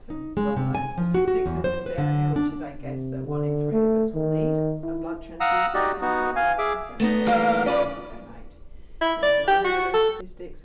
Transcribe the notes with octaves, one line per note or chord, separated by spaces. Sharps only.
D#4
G#3
C3
G#5
F3
F#4
F#4
E2
C5
B4
D3
D4
C3
D3
A3
D#3
E4
F5 F#5 A#5 D#6 E6
D#4 F#4 G4 D5 D#5
B3 D#4 F#4
F5 G#5
G#4 E5 D6
A3 B3 D#4
E3 G3 A#3 F5
C#4 F4 B4 D5
E4
D5
G4
F#4
A4